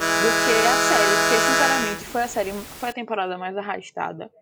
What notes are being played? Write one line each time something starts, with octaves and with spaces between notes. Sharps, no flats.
E3 G#3 E4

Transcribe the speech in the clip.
do que a série. Porque, sinceramente, foi a série, foi a temporada mais arrastada.